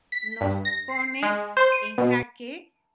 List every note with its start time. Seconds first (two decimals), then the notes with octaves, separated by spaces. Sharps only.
0.12 B6
0.41 G2
0.65 A#6
0.89 C7
1.23 G#3
1.57 C5
1.72 D#7
1.98 B2